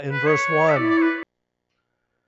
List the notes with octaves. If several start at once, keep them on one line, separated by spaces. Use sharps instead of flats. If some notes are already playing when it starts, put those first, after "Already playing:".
B4
C#5
E5
E4 D5
D5
C#5
B4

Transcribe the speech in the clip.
in verse 1.